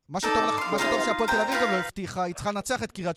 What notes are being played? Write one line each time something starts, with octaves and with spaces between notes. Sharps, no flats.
D#4 A4 D5
F5 C6
D#4 F4 F5 C6
C5 G5 A#5
D#4 F4 B4 F5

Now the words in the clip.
מה שטוב, לך, מה שהפועל תל אביב גם לא הבטיחה, היא צריכה לנצח את קריית